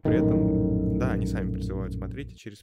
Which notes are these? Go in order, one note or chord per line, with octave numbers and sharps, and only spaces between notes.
A#1 F#2 A2 D#3